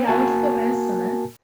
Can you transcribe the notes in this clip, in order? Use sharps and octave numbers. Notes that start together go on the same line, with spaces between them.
A#3 F#4 A#4 G#5 A5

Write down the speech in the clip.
E aonde começa, né?